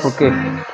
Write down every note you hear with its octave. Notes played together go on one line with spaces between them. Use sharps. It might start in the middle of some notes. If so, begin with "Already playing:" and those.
F#2 D#3 G#3 C4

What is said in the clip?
Porque